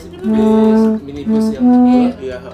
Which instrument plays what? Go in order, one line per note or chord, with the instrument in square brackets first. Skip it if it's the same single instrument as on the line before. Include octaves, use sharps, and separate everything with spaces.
[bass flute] A3
A3
B3